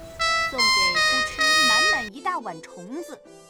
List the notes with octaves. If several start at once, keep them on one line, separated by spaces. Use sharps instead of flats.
E5
C6
D#5
D#5